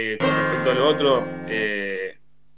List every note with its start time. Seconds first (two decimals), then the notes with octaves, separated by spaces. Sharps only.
0.20 F2 D#3 C5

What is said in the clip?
con respecto a lo otro, eh,